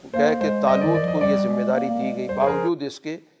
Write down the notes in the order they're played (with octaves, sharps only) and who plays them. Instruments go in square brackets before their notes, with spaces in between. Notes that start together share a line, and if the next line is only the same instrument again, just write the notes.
[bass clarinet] A#3 [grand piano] C5
[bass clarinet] G#3 [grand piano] C5
[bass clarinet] G3 [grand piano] D#5
[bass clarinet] D#3 [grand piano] D5
[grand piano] D5
[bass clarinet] F3 [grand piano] D#5
[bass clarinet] G3 [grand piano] D5
[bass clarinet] G#3
A#3
A#3
G#3
G#3
[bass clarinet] G3 [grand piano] C5
[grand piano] G#4
[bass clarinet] F3 [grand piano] A#4